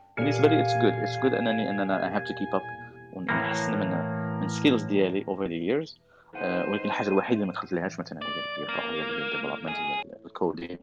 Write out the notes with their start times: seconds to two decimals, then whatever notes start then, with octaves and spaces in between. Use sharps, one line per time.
0.17 A#2 G4 A4 D5 F5 G#5 F6 C#7
3.29 A2 E3 A#3
6.35 D#4 B4 C5 F#5 D#7
8.22 D5
8.69 A#3
9.68 G#4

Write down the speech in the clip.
بالنسبة لي اتس جود اتس جود انني أننا اي هاف تو كيب اب ونحسن من من سكيلز ديالي اوفر ذا ييرز ولكن الحاجة الوحيدة اللي ما دخلت لهاش مثلا هي هي هي هي الديفلوبمنت هي الكودين